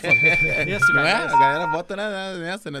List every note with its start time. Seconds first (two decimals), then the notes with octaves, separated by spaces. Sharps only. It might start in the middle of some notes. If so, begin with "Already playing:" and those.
0.11 D7
0.82 F6
1.33 A#5